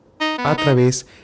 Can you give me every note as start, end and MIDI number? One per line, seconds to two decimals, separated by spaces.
0.21 0.34 63
0.38 0.54 59
0.58 0.71 63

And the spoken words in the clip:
a través